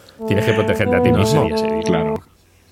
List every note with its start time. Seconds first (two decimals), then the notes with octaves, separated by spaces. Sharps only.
0.21 A3
0.85 B3
1.18 A3
1.50 A3
1.83 A3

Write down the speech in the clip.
Tienes que protegerte a ti no mismo. sería serio. Claro.